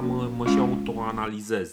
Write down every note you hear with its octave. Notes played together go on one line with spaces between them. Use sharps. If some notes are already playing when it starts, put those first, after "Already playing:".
Already playing: F3 A#3 C#4 F#4 A#4
G#3 C#4 F4